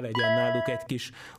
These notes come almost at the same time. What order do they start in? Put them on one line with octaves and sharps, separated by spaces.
B5 G#6 E5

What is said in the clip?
legyen náluk egy kis